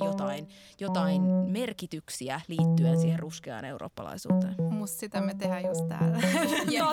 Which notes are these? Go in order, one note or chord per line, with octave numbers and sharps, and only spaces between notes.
G3
F#3
E3
F#3
E3
G3
F#3
F#3
E3
E3
F#3
G3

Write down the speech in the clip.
jotain, jotain merkityksiä liittyen siihen ruskeaan eurooppalaisuuteen. Musta sitä me tehdään just täällä.